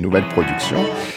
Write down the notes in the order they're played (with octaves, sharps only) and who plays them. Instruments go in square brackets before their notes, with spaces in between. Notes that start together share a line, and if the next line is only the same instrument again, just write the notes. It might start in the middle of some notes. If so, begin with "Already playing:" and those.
[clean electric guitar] C3 G#4 [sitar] E3 F#3
[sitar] E3
[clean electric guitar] F3 G3 F#4
[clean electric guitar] F#2 C#3 B5 [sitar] G3 A#3 C#4
[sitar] A#2 D#4 A4
G3 G4